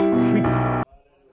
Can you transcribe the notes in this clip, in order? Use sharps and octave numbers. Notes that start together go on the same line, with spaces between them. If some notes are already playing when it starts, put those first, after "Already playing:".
Already playing: G3 E4
B2
B1